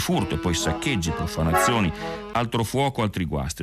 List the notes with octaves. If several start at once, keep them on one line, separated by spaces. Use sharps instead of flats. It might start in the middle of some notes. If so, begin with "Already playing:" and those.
D#3 E3
G#3 B3
G#3 A#3
C#4 F#4 C#5 E5
E3